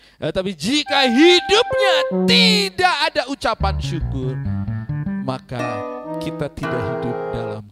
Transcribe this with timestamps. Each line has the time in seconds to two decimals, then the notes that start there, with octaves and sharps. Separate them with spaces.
0.86 G5
1.71 C5
2.11 F#3
3.60 D2
3.84 C#3
4.00 A#1
4.22 C#3
4.45 G2
4.67 A2
4.89 D3
5.06 G3
5.59 B3 D4 D#5
6.04 E3 D#4
6.63 A2 C3 E3 C4 G#4 A#4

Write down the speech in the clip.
Ya, tapi jika hidupnya tidak ada ucapan syukur, maka kita tidak hidup dalam